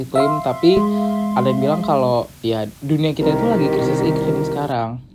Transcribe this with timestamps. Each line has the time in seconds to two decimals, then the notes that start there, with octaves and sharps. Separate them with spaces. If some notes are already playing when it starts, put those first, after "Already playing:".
0.16 E5 F5 C6
0.77 G#3
3.21 C2 C3 D#3 G4 A#4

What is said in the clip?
iklim tapi ada yang bilang kalau ya dunia kita itu lagi krisis iklim sekarang